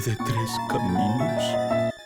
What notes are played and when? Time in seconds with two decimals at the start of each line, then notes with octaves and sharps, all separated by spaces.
0.20 A#2 C#6
0.36 B5
0.53 A#5
0.70 A#2 G#5
0.95 F#5
1.19 A#2 E5
1.37 D#5
1.53 D#5
1.70 A#2 E5